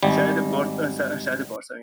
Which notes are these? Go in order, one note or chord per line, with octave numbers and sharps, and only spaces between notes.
G#1 G3